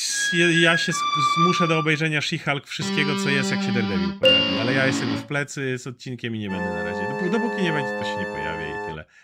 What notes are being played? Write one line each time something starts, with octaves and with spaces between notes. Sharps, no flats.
G#6
D6
G3
A2 C#4 C5 F7
G#2 A5